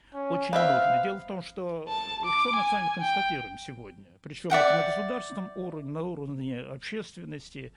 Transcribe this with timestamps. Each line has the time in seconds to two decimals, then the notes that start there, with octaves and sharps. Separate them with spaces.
0.14 C#4
0.53 B3 C4 E5 F5
1.89 A5
2.25 D6
2.56 G#5
3.01 G5
4.50 D5 E5 F#5 G5